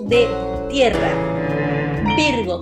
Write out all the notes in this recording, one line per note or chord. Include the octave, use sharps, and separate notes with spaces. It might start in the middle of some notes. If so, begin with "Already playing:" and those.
F#3 C5 F#5
A#2 C#3 E3 G#4
D3
A#5 D7 G7